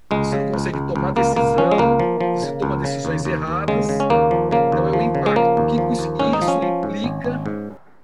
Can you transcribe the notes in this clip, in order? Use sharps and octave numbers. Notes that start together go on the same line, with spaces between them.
C#2 G#3
C#3
C#2
C#2
C#2
C#2 A#3
C#2 A#3
F3 C#4
G#3
C#2 A#3
F3
F3
C#3
C#2
C#3
D#2
D#2
D#2
C#3 G#3
C#3
C#4
D#2 A#3
F3
C#3 A#3
D#2
F3
C#3
G#3
F3 A#3
D#2
F3
D#2
G#2 C#4
D#4
F3
C#4
F3
G#2
G#1
G#1
G#2